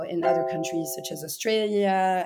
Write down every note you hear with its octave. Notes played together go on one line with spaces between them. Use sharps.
F#4 C5 E5 G5